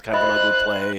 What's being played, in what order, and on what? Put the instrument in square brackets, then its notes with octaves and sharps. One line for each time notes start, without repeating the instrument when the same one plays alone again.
[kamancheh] C5 F#6 [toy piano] D#5 E5 B5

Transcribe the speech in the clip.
kind of an ugly play.